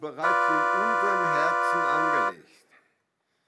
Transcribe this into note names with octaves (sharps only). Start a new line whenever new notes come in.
F4 B4 D5